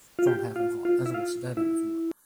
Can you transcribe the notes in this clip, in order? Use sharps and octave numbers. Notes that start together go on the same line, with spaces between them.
F4
G4
F4
F4
E4
F4
E4